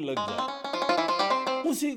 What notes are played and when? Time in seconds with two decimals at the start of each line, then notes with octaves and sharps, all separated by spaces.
0.17 G#3
0.28 A#3
0.38 C4
0.48 C#4
0.64 C#4
0.73 F3 F4
0.82 C#4
0.89 F3 F4
0.98 E3 E4
1.08 F3 F4
1.19 G3 G4
1.30 C4 C5
1.47 C4 C5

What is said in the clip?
लग जाए। उसी